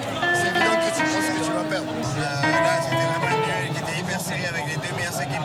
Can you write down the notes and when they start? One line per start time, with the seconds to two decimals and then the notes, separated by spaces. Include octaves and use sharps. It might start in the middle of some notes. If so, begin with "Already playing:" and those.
0.22 F4
0.55 F4
0.61 E4
0.99 D#4
2.43 D#4
2.53 E4
2.92 E4
3.23 A#4
3.31 A4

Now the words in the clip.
C'est évident que tu penses que tu vas perdre. Euh, là, c'était vraiment un duel qui était hyper serré avec les deux meilleures équipes